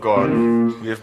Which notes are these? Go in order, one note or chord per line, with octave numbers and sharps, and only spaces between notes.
C3
D#3
A#2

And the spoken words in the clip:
God, we have